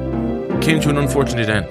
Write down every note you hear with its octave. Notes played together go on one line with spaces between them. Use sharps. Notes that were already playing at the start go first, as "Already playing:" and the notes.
A#2 D#3
C3 F3 G3 A#3 G4
C3 F3
C3
A#2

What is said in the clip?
came to an unfortunate end.